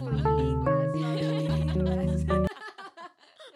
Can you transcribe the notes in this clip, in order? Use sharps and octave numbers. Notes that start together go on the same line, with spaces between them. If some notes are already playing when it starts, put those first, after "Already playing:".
Already playing: C3
D2
A4
C3
D#3 C#5
D#3
D#3
D#2
F#3
D#2
F#3 D5